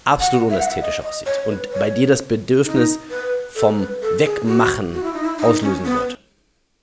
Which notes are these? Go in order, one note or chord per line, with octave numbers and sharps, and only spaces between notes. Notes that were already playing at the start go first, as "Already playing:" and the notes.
F#5
E5
F#5
E5
D#5
D#5
C#5
B4
C#5
D#4
B4
A4
B4
A4
G#4
F#4
F#4
E4
D#4
E4
D#4
C#4
B3